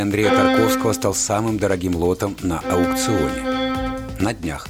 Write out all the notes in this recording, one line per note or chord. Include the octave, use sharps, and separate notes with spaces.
C4
C4
C4
C4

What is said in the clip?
Андрея Тарковского стал самым дорогим лотом на аукционе. На днях